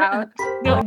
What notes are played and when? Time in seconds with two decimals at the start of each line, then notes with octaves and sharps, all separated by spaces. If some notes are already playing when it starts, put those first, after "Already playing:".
0.39 G4 A#4 C5 B5
0.65 F#2 G3 A3 C4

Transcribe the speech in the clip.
out. you don't